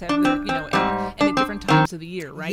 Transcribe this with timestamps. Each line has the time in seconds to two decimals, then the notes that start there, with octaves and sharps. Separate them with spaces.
0.09 D4
0.25 C4
0.49 C4
0.73 G#2 G3 C4
1.21 D4
1.37 C4
1.68 D#3 C4